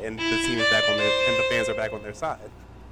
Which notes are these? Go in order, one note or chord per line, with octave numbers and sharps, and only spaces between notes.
E4
D5
C5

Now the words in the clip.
and the team is back on their, and the fans are back on their side.